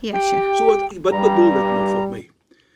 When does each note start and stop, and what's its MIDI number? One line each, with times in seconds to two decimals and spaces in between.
0.13 0.85 67
0.13 0.86 79
1.12 2.00 43
1.12 2.16 55
1.12 2.03 82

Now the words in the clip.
Ja, Sheikh. So wat wat bedoel dit nou vir my?